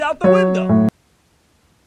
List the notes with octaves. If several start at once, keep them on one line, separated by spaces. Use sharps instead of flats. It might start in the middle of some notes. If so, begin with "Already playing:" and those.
F#3 C#5
A2